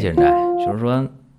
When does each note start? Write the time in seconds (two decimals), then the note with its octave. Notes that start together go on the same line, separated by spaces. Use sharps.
0.18 F4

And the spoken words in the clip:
现在就是说